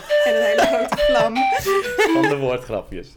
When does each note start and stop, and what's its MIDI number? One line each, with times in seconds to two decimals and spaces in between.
0.09 0.60 74
0.63 0.84 76
0.97 1.24 74
1.36 1.56 79
1.65 1.81 67
1.83 2.04 71
2.06 2.23 64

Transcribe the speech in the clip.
en een hele grote vlam. Van de woordgrapjes.